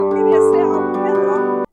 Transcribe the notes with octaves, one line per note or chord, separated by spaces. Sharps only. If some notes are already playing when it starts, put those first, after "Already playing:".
Already playing: G2 G3
D3
G2
B3
F#4
G3
B2
B3